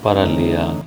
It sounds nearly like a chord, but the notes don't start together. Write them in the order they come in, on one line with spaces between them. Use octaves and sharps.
D#4 C#4 C4 A3 D3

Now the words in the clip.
παραλία